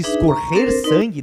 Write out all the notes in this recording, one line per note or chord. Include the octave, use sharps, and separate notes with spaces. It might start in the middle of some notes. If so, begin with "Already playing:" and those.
D4 D#4 G#4 B4 E5
A#5 C#6
C4 D4 A4 A#4 C5
D#4 A#4 B4 D5 D#5 C6